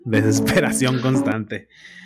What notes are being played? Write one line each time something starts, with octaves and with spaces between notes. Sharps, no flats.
C#4
A3
A3
C#4